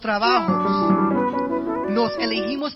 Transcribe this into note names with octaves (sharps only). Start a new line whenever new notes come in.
F#4
E4
F#3 D4
G3
E3
F#3
G3
C#4
B3 B4
C#4 B4
E4 B4
E4 A4
B4
F#4 D5
E4 C#5
F#4 D5